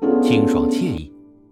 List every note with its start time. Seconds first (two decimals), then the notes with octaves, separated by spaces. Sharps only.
0.02 A3 B3 C#4 D4 F4 G#4